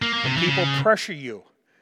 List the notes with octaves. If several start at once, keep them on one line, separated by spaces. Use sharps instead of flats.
A#3
A#3
C3
E3
C#3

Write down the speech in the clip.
when people pressure you,